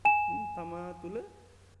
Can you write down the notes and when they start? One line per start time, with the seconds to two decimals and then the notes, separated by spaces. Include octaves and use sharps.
0.05 G#5 E7